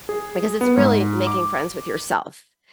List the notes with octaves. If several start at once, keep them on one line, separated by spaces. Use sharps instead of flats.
G#4
B3
G#2
D6